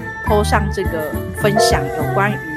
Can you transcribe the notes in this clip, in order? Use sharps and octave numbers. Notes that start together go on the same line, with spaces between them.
B5
F#4 A#4 B4 E5 F5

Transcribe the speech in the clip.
po 上这个分享有关于